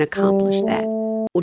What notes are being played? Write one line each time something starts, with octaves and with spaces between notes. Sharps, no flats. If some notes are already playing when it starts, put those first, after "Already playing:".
G3
A3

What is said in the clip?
accomplish that, well,